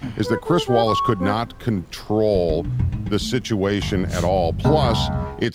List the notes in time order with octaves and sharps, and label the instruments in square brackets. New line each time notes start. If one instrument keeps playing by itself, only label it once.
[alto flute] B4
A4
G4
C#6
C4
[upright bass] F3
D3
B1
F2
G#2
F3
A3
[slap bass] G1 E2
[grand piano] C#2
[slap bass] F1 B1 F2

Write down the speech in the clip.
is that Chris Wallace could not control the situation at all. Plus, it